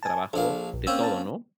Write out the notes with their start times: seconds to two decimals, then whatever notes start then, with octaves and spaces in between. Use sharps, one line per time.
0.03 G#5 A5
0.33 A#1 D4 A4 F5
0.73 A#1
0.87 A#3 C4 C#4 E6
1.03 A5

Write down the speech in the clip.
trabajo de todo, ¿no?